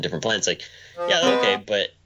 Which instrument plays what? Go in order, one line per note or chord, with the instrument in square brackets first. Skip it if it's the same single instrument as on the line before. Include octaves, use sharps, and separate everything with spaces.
[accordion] F3
[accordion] G#3 B3 [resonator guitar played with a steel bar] C4 B4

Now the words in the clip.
different planets. Like, yeah, okay, but